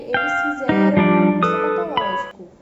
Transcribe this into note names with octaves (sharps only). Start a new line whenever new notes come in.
F5 G5
G3 D#4
F3 G3 D4 D5
A4 B4 D#6
C#5 B5